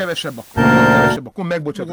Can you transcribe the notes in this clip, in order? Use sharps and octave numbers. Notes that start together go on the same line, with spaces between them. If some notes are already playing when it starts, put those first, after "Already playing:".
D2 A#2 C#3 E3 A#3 A#4 A5 G6